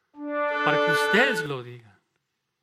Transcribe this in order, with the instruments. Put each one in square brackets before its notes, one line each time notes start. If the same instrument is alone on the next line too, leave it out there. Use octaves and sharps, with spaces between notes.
[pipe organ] D4
[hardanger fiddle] A4 [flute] F#6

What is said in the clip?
para que ustedes lo digan.